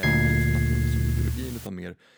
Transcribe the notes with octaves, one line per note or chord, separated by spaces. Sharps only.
D2 A#2 G#6 C7